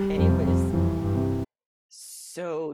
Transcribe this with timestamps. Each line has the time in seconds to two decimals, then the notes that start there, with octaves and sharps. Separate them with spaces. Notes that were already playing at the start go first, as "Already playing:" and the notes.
Already playing: G3
0.16 F2
0.29 C3
0.44 F2
0.73 F2 E3
1.01 G2
1.15 C3